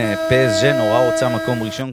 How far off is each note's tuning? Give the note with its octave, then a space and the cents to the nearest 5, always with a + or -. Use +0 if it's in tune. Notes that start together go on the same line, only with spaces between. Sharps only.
E4 -35